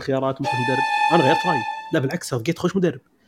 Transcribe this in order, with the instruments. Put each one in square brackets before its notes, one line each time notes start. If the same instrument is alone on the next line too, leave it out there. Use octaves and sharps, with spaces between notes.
[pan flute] G#5 [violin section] A5